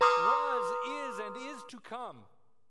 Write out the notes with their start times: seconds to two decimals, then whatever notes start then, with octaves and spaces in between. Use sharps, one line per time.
0.01 B4 A#5 C6 D6 D#6 F6